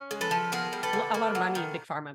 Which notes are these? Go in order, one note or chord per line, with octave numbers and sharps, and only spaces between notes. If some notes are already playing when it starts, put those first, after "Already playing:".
Already playing: C#4
G#3
A4 B4
F3
B3 G#4 A#4
G3
A4 B4
D3
A#3
F#3
D#3